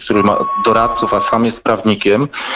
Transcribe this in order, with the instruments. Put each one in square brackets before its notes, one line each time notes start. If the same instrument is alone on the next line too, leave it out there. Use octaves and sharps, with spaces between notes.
[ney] C#6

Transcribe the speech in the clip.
który ma doradców, a sam jest prawnikiem,